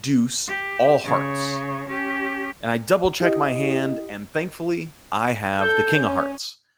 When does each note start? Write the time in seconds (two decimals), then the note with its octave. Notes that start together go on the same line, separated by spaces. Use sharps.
0.48 G4
1.04 C#3 C#5
1.88 C#4 G4
3.20 E4 G4 D#5
5.60 A4 G6
5.99 C#4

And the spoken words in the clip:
deuce, all hearts. And I double check my hand, and thankfully, I have the king of hearts.